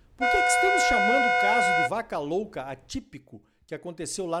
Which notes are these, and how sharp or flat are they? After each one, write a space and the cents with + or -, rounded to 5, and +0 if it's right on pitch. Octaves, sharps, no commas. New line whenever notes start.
B4 +25 F#5 -40